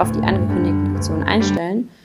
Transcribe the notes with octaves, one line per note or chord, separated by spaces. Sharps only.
D2 A2
A2
G2
D3 G3
G2
F#2
D2
D3 G3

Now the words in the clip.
auf die angekündigten Aktionen einstellen,